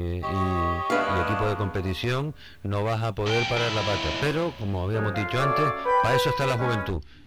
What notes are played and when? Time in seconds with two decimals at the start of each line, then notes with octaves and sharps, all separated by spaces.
0.23 G4 C#5 D#5 C#6
0.90 G#3 B3 D4 B4 F5
3.26 A#2 G5
3.57 D#2 E4
4.93 C2 F2 F3 G#3 D#4 C#5
5.14 F4 F5
5.39 F#3 A3 C#4 A4 C#5 D5
5.86 B4 G5 B5
6.11 B4
6.59 G#3 C#4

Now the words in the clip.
y, y- y equipo de competición no vas a poder parar la pata. Pero, como habíamos dicho antes, para eso está la juventud,